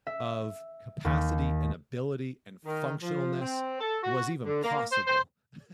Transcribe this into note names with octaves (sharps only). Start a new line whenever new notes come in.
E5
D#2
D#3
F3
C4
A4
F#4
D3
A#3
C5
C5